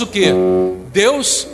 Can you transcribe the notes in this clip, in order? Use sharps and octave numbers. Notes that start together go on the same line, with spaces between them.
F#2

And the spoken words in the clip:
o que? Deus